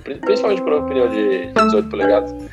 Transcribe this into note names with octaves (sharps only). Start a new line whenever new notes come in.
C4 E4 B4
A3 E6
D4 B4 C#5